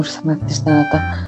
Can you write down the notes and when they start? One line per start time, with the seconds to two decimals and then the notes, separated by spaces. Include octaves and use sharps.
0.42 A2 C#3
0.68 G5
0.93 F2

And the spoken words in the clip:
юм санагдаж байна надаа.